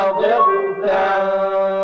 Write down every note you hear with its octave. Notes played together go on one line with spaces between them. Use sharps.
A#5
D5
F5
C#6
G4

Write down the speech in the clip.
ضغثا